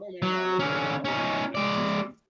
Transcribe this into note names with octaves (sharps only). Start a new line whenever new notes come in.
F#3
D3 C#4
C#4 D#4
G#3 D5